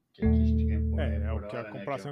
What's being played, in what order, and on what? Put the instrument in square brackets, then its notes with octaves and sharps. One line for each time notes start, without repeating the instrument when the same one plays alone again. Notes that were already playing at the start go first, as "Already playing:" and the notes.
[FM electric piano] D#2 A#2 A3